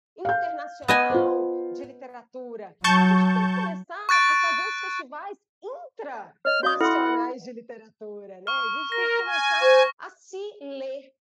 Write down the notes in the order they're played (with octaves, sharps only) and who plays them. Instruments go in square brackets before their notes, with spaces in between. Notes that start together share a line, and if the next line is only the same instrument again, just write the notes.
[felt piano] F5 G6
[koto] B3 D#5 G#5
[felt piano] F4 C5
[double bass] F#3 [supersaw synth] A5 C#6 G6
[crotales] C#6 F#6 A6 D7
[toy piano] C#5 D#5 [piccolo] F6
[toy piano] F#4 F5 D#6 [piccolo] G6
[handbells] E4 [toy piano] A4 C6 [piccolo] F#5
[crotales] C#6 F6
[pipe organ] A#4 [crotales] A#6
[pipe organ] G#5
[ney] C5 [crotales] C#6